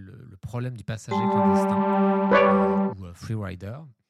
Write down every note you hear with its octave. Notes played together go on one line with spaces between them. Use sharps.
G3 G#3 A5 C6
B4 C#5 D5